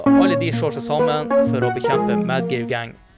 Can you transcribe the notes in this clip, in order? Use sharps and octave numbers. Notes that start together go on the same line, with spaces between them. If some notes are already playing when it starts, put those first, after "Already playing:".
A#2 C#4 C#5
A#3
A#3 B3 B4
C#4 C#5
A#2
F#4 F#5
A#4
F3 G#3 G#4
A#3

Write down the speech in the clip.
alle de slår seg sammen for å bekjempe Mad Gear Gang